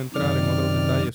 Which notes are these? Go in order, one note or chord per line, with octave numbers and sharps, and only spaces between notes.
F#2 C3 D#3 D5 F6